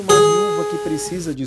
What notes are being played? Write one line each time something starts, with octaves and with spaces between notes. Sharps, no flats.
G#4